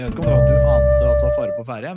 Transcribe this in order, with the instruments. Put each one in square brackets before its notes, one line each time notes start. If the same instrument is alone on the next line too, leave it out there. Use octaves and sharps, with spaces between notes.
[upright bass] A3 C#4
[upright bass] C2 A#2 [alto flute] D5